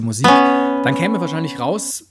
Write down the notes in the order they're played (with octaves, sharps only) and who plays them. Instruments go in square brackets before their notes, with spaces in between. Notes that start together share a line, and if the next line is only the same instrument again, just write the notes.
[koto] B3 C#4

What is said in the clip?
Musik, dann käme wahrscheinlich raus